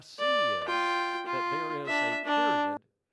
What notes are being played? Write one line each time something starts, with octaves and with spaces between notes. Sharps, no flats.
D5
F4 G5
F4
D4 E5
D4